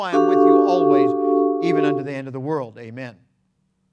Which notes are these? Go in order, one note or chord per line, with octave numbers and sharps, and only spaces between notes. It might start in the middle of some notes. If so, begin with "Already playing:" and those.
D4 F#4 G4 A4 F5 C#6